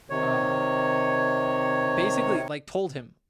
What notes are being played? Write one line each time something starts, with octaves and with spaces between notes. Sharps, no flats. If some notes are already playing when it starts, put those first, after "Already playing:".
C3 D#3 C#5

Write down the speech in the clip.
uh, basically like told him